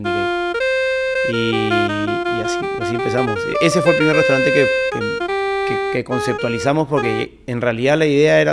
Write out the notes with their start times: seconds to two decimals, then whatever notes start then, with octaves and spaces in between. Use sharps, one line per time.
0.05 F4
0.54 A#4
0.60 C5
1.15 C5
1.33 A#4
1.52 G4
1.71 F4
1.89 D#4
2.07 F4
2.25 F4
2.44 F4
2.62 G4
2.81 F4
2.94 F4
2.99 G4
3.17 G4
3.27 G#4
3.36 A#4
3.54 D5
3.72 D5
3.86 C5
4.00 A#4
4.13 C5
4.91 G#4
5.00 A#4
5.20 F4
5.28 G4
6.11 G#4
6.38 A#4
6.97 G#4
7.03 G4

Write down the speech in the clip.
Nikkei. Y, y así, así empezamos. Ese fue el primer restaurante que, que, que, conceptualizamos porque en realidad la idea era